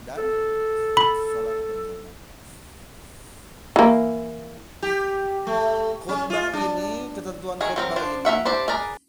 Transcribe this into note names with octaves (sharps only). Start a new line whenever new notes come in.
A4
B5
E3 A#3
G4
A3
C#4
F4
D4
D#3 F#4 G#4
F#3 C4 A#4
F3 D4 C5
A#3 F#4 E5 F#5
D4 E4 G4 C5
G#4 A#4 B4 D5 A#5